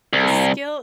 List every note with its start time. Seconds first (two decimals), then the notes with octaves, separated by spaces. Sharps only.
0.13 C2